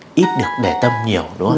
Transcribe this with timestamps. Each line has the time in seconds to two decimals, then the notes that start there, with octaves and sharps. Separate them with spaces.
0.23 F#5 A#5
0.42 G#5 B5
0.63 F#5 A#5
0.82 G#5 B5